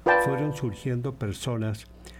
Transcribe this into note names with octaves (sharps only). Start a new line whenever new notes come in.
F4 B4 D5 G5 A5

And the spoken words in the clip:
fueron surgiendo personas